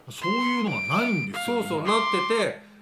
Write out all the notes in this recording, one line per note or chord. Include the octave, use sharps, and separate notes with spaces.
C6
D7
F5
C6 D6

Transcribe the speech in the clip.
そういうのがないんですよそうそう今なってて